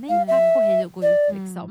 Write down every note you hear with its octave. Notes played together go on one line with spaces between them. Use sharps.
F5
E5
D5